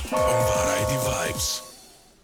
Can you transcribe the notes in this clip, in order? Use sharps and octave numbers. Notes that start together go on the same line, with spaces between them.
B3 C5 D#5 A5 A#5 C#6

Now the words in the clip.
on Variety Vibes